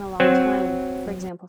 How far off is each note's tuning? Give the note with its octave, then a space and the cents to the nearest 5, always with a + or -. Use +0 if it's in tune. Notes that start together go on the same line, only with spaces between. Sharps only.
F#3 +0 C4 +0